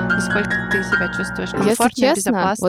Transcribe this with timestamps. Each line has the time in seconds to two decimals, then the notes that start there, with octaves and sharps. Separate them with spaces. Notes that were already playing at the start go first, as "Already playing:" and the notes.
Already playing: B1 A#2 F#3 F#6
0.10 F6 G6
0.30 F#6 G#6
0.50 G#6 A#6
0.71 G#6 A#6
0.92 F6 G6
1.54 D3 G3 C4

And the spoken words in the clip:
насколько ты себя чувствуешь комфортно, Если честно, безопасно.